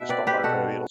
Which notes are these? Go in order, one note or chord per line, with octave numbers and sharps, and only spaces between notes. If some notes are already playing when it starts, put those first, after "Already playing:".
Already playing: B2 E5 F#5
C4 B4 D5
G4 B4
B2 F#4 A4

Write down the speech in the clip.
de standaard wereld